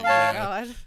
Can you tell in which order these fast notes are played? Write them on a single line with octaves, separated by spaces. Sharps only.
F5 A5 C#5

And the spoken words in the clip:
Oh you my know? god!